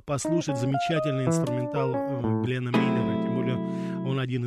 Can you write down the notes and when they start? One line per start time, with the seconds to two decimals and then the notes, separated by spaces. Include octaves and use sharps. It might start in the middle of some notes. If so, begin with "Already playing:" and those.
0.25 D#4
0.49 C#4
0.74 F5
0.96 D#5
1.27 E3
1.47 D4
1.76 A#4
1.94 C#4
2.24 A2
2.74 C3 F#3 A3 C4 E4 G#4